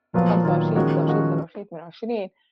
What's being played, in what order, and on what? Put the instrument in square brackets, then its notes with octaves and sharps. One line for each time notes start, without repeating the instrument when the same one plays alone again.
[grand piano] A#2 F#3 B3 F4 [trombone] F3
[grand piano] A#2 F#3 B3 F4 [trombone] D#3
[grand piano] F3 G#3 C#4 F#4
F3 G#3 C#4 F#4